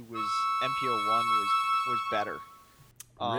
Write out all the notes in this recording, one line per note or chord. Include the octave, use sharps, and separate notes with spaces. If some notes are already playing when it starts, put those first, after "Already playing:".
C#6 E6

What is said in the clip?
was MPO one was was better. Um,